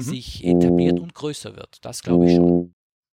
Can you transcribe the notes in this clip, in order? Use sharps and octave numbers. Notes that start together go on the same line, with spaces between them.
F2
F2